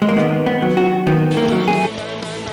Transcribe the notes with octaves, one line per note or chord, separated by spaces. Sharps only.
G#3
A#3
D#3 B3
B3
F#3
F#4
D#3 B3
A#3
F#3
G#4